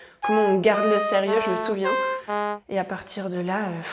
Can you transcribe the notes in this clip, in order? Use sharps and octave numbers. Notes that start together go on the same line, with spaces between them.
G#5
D#5
A3
C5
G#3